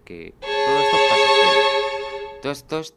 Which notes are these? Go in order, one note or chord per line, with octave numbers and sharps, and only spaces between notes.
G#4 C#5 A5